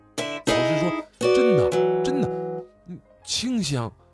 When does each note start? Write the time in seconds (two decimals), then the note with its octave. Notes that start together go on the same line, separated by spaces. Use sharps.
0.18 D3 E4 E5
0.47 D#4 E4 G#4 A4 B4 D#5
1.21 B3 F#4 D5
1.72 E3 F#3